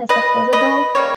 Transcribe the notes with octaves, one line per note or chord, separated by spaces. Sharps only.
B4 D#5
B4 D#5
C#3 G3 A#3 C#5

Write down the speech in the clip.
Essa coisa do,